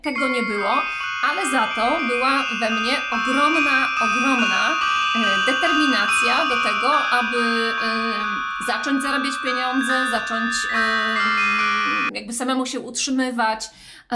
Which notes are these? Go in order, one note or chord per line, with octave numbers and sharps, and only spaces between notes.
C#7
C#6 F6 C7
D#6 G6 C#7
D#7
E7
C#6 F#6 F#7
D6 G6 G7
F#7
D7
D#6 G6 C7
D7
D#7
D#6 F#6 E7
F7
E7
D#6 G6 F7
C#6 E6 G6 E7
D7
D7
D6 G6 D#7
D#6 G6 E7
E7
C#6 F#6 F7
D6 G6 F#7
F#7
D#6 G6 F#7
D#6 G6 F7
C#6 E6 G6 D#7
C#6 F#6 D7
D#7
D7
D#6 F#6 G#6
G6
G6
D#6 G6
C#6 F#6
C#6 F#6 G#6
C#6 F#6
G6
D6 G6 G#6
D#6 F#6 G#6
G6
G#6
D#6 F#6 A6
D#6 G6
B6
C#6 E6 G6 A#6
D6 F6 C7
D#7
D6 F#6 D7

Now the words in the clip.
Tego nie było ale za to była we mnie ogromna, ogromna e, determinacja do tego, aby e, zacząć zarabiać pieniądze, zacząć e, jakby samemu się utrzymywać,